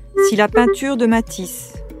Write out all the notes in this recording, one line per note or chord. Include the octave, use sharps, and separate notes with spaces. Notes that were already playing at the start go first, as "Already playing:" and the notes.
G4
A4
G4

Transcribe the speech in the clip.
Si la peinture de Matisse,